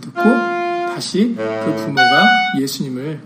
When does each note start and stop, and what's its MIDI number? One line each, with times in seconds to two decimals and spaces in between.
0.17 0.95 65
1.37 1.87 45
1.98 2.53 78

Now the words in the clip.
듣고 다시 그 부모가 예수님을